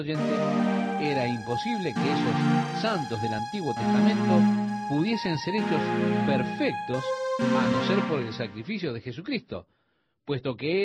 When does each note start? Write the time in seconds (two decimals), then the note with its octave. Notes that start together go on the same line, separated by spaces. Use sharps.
0.14 D3 G3 A#3 D#5
0.59 G5
1.05 G#5
1.50 G#5
1.95 D3 F3 A#3 G5
2.40 G5
2.86 G#5
3.76 A#2 G#3
4.68 G#5
5.13 A#5
5.58 A#2 F3 G#3 G#5
6.94 C5
7.39 C3 G3 A#3 C5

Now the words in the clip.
oyente, era imposible que esos santos del Antiguo Testamento pudiesen ser hechos perfectos a no ser por el sacrificio de Jesucristo, puesto que